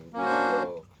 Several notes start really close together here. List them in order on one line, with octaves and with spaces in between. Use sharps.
A#3 C#4 F#4 C5 D4